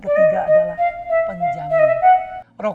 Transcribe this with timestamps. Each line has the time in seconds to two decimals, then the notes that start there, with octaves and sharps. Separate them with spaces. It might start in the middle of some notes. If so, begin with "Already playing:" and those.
0.06 D5
0.16 D#5
0.47 D#5
0.78 F5
1.09 E5
1.40 F5
1.70 E5
1.79 D#5
1.87 E5
2.01 F#5